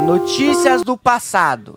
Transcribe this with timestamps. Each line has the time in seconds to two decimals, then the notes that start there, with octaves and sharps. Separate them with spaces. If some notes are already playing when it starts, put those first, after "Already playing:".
Already playing: F4 G4 G5
0.47 F4 F5